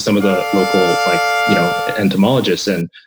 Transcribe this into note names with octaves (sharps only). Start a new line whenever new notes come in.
A4 D5 F5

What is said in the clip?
some of the local like you know entomologists and